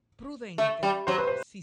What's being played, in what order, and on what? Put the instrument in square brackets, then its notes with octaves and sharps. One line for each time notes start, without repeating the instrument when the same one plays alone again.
[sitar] A3
G3
[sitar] F#3 [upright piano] C5
[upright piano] B4
C5